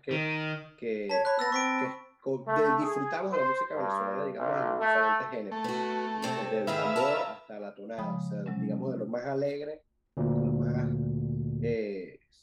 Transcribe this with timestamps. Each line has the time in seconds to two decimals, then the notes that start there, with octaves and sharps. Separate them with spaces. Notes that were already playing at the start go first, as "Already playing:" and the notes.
0.11 D#3
1.10 C#5 A5 B6
1.25 C#5 B5 F#6
1.39 B3 E6 A6 A#6
1.52 C4 C#6 B6 D7
2.48 A3
2.82 G#4
3.32 C5
3.76 G2
4.38 B1
4.80 A3
5.52 A3
5.64 B3 F#4
6.22 C3 C4 A4
6.67 G#2 D#3 G#4 B4 E5 F5
6.96 A5 A#5
7.98 C#3 F3 G#3 G5 B5 D#6
8.46 C3 F#3 G#3 C#4
10.17 D2 A#2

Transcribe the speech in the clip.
que, que, que disfrutamos la música venezolana, digamos, en diferentes géneros, desde el tambor hasta la tonada, o sea, digamos, de lo más alegre hasta lo más, eh,